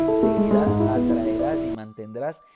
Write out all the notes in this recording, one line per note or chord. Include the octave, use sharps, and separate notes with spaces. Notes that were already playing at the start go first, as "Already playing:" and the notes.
Already playing: E4
A4
A3
G#3
G#3
G#2
E4
B3
E4
E4
D5
E4